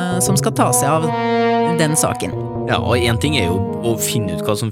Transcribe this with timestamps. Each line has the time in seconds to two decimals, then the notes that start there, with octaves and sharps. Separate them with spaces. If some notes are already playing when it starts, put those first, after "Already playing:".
Already playing: B3
0.12 B2
0.27 C#3
0.40 B2
0.56 A#2 B3
1.00 A#3
1.89 B3
2.32 A#2 A#3
2.55 A#2
2.77 F#2 B3
3.00 E2
3.22 F#2 A#3
3.44 G#2
3.66 D#3 G#3
4.10 G#3